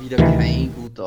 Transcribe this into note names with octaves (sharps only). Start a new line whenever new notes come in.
D2 C3 D#3 E3